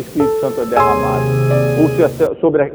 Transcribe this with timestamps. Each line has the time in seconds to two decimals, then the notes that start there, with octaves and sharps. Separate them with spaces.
0.20 A4
0.76 D#2 C3 G#4 C#5 G#5 C6 E6
1.50 D5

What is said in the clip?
Espírito Santo é derramado, ou se, sobre,